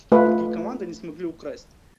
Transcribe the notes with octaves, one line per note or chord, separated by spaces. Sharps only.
A3 F4 B4